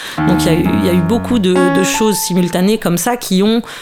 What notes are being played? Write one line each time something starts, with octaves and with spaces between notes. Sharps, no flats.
D#2
F#2
C#4
A5